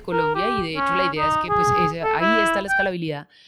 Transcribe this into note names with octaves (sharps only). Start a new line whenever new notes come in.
A#4
G4
C#4
D#4
G#4
A4
E4
G5